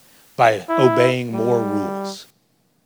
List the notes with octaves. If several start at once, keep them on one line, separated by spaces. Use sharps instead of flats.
E4
G3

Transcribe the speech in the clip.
by obeying more rules.